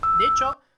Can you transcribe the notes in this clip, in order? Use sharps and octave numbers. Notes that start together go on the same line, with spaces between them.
E6